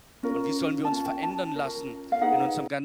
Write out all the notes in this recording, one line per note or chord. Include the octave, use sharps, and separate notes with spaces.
C#4 F4 A#4
A5
C#4 F4
G5
A5
C#4 F4 A#4
F5
D#4 G#4 B4 F#5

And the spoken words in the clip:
Und wie sollen wir uns verändern lassen in unserem,